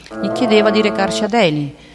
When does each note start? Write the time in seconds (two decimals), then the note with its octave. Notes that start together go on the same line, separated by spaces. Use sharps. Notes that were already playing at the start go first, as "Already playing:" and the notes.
0.11 A2
0.21 B2
0.30 F3
0.40 A3
0.50 A2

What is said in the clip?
gli chiedeva di recarsi a Delhi